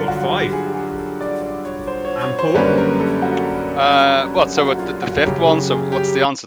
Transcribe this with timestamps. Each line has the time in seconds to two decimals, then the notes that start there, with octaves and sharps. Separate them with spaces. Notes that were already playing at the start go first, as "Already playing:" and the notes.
Already playing: G2 D3 F#3 F4
0.08 F#4
0.31 G4
0.52 G#4
0.66 G4
0.74 G#4
0.98 A4
1.21 D5
1.42 D5
1.65 C#5
1.87 C5
2.05 C#5
2.21 C#5
2.39 C5
2.54 F#2 D3 G3 A#3 C#4 B4
2.78 A#4
3.00 A4
3.22 F#4
4.57 F#4
4.79 F4
5.02 F#4
5.25 F#2 C#3 F#3 G4
5.47 G#4
5.70 G#4
5.92 G4